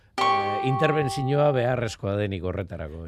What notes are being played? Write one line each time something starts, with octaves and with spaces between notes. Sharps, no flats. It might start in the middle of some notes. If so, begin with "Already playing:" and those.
G4 C#6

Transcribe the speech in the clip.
e, intervenzioa beharrezkoa denik horretarako.